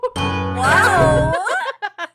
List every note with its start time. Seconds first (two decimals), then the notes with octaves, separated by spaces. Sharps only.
0.16 F#2 A2 B4 G#5 G7
0.64 F#3 G#3 A3 F#6 G6
0.97 D#1 A#1 C#3